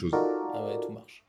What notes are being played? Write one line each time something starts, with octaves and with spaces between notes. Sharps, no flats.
D#4 F4 F#4 A4 A#4 D5